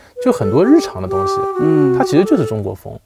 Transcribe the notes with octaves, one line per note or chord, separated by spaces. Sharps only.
B4
A4
G4
G4
F#4
G4
F#4
G4
A4